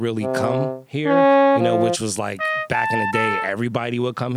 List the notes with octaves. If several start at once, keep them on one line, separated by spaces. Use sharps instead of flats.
C3
C#4
F3
D#5
A5
A4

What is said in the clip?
really come here, you know, which was like back in the day, everybody would come